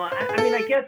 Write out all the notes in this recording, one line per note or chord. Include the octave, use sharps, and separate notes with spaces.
C5
B4
G#4
A4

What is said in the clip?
I, I mean, I guess